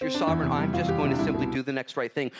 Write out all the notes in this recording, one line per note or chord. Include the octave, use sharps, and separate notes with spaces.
C4
D4
E2 E4
C3
G3
E2 F4
E2 G4
C3 E4
D4
C2 E4
B2